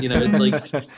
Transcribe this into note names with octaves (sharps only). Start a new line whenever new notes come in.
A#3
G#3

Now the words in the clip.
You know, it's like